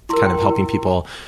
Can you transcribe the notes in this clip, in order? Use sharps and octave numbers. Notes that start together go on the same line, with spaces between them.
E4 A#4 C6
G5
E4 A#4